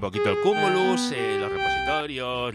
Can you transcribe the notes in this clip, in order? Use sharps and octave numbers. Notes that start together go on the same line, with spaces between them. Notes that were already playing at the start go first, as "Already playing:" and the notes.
G#4
D#3 G5
B3
G4
G5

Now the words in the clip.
poquito el Cumulus, eh, los repositorios,